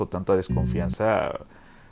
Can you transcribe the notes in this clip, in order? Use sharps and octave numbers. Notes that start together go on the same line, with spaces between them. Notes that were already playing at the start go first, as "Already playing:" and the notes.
C#2 B2 F#3